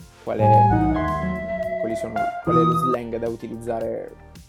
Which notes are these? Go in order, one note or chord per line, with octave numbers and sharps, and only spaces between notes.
A2 G3 G#5
B1 E3 D#4 F#5
D#2 E5 C6 G#6
F#3
F5
B2 E3 E4 D#6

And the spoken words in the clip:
qual è, um, sono, qual è lo slang da utilizzare